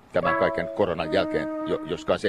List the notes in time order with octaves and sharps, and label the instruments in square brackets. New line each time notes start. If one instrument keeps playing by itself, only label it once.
[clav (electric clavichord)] E4 C#5
[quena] D#4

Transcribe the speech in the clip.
tämän kaiken koronan jälkeen, joskaan se